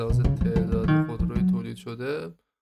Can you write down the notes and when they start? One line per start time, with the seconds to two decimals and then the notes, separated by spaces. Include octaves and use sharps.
0.10 B2
0.24 C#3
0.41 F3
0.56 F3
0.72 F3
0.84 F3
0.88 D#3
1.19 F3
1.36 F#3